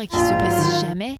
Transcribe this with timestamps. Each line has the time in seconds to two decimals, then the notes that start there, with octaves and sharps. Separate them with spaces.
0.13 A#1 F4
0.28 G#2
0.42 F#3
0.58 D#3